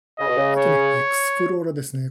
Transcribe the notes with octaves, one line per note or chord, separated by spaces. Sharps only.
C#3 D#5
B2
C#3
C#5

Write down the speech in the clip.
あとね、エクスプローラーですね。